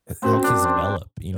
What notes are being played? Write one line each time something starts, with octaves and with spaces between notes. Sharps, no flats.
A3 C4 C#4 F#4 A#4
D4
C4